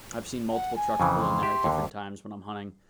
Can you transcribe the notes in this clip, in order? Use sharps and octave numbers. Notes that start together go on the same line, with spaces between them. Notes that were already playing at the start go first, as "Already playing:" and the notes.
F#5
G#5
F2 C#3 E3
C6
G4 E5
D#2 D3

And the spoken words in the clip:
I've seen multiple trucks pull in there at different times when I'm hunting.